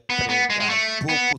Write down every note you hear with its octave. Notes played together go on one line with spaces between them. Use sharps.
B3
B3
G#3
G#3
A3
B3